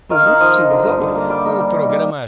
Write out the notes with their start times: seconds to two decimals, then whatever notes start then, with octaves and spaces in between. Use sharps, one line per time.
0.10 D#3 F5
0.26 D#4
0.40 F3 D#5
0.55 D#4
0.70 D3
0.85 G2
1.00 D3
1.15 A#3
1.29 G3 D5
1.45 D#4
1.60 G3
1.74 D#3
1.89 G3